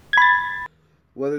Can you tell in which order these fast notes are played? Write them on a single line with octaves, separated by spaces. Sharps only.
G#6 B5 A6